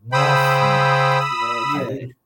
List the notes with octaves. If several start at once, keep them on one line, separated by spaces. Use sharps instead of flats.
C#3 C5 G5 B5 D#6 E6